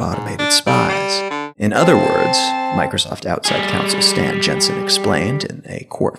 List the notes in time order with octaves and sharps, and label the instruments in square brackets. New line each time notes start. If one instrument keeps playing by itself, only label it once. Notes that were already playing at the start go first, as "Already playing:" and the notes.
[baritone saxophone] G#2
D4
G3
G3
D3
[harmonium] C4 [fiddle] C5 A5
[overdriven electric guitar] G3 G#4